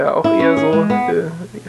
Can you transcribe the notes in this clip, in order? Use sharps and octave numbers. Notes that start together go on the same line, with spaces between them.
E4
C#4
G#4
G#3
B3